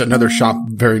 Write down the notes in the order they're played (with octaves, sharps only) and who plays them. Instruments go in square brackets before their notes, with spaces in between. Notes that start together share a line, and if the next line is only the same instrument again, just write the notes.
[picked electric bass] A#3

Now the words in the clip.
another shop very